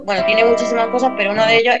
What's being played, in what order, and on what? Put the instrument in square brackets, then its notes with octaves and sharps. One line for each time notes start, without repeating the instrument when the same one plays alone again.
[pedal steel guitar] G3 C4 E4 G4 [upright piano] E5
[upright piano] D#5
[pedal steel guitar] D3 F#3 A#3 D4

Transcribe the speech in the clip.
bueno, tiene muchísimas cosas, pero uno de ellos,